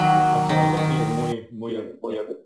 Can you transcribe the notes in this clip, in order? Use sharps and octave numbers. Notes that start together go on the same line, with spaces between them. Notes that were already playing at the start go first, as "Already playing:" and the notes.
Already playing: D#3 F#3 A#3
D#3
D#3